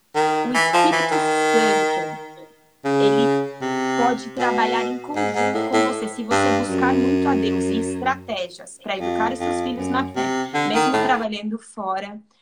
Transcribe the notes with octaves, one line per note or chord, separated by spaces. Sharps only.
D#3
E3
F3
E3
D#3
C#3
C3
B2
G#2
G#2
A2
A2
G2
F#2
F2
F2
F#2
C3
D3
D#3
A2